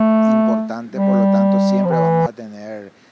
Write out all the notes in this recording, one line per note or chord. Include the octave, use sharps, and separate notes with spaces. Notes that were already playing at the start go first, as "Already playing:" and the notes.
Already playing: A3
G3
F3
E3